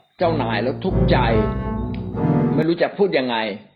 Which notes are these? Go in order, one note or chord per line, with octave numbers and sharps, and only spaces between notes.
A#1 A#2
A1 C3 E3 F#3 G3
C2 G2 A3
B1
B2 D3 E3 G#3 A#3 B3